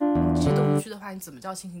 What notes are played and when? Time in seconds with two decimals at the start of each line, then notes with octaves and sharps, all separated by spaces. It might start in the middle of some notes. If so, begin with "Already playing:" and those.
Already playing: D4 F4
0.15 E2
0.46 D3 G3